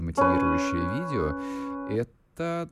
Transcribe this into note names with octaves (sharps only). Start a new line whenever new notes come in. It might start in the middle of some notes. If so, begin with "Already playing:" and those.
C#4 B4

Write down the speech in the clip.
мотивирующее видео, это